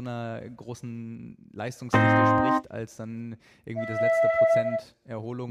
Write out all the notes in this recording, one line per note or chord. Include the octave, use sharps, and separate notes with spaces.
A2 C4 D#4 C5
E5